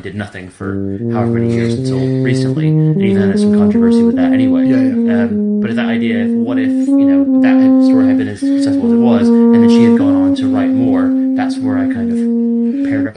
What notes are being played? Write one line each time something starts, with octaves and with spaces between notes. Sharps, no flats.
G2
A#2
C3
D#3
G3
G#3
A#3
C4
A#3
G#3
A#3
C4
C#4
C4
C#4
A#3
A#3
C#4
C4
C4
A#3
C#4